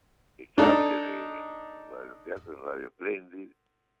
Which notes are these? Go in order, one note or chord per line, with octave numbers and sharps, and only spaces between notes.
D4 D#4 A4